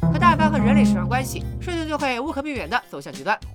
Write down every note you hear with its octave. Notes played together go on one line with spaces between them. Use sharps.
C2 C3 E3
A3
G#3
C2 C3 G#3
C2 A#2